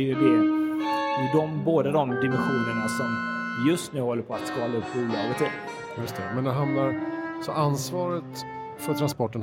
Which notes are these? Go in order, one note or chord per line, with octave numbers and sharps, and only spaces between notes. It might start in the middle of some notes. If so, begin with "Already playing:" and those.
D#4
C#5 A5
G3
B3 G4 G6
F3 A#3 C6 E6 F#6
C4 D#4 F#4
G#2 C3 F#4
A#3 D4 G#4
F3 G#3
A#4
F2 C3
D#4
E4
C3
A4
D4 F5